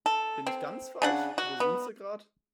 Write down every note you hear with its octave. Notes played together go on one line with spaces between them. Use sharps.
A4
C4
C#3 D4 F#5
F#4
B3